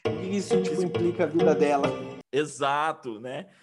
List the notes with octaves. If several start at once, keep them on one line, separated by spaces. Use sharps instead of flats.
A2 D#4
F#3 A#3
A2
F#3 A#3
C3 D4